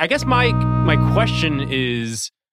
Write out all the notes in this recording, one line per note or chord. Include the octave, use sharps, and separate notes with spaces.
B1 D#4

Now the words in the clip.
I guess my my question is,